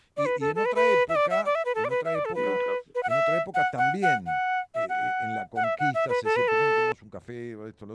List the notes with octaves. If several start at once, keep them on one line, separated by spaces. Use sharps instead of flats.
D5
B4
A4
A4
B4
B4
E5
D5
E5
D5
E5
B4
A4
D5
B4
E5
D5
A4
B4
B4
F#5
E5
F#5
F#5
F#5
F#5
E5
F#5
F#5
E5
F#5
E5
B4
A4
B4
A4